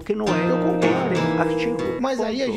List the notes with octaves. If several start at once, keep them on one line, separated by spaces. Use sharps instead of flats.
A#2 F3 C4 D#4
G#2 C3 C#5 G#5
E3 A#3 E4
B2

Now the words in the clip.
que não é Eu concordo. este artigo. Mas aí a Ponto.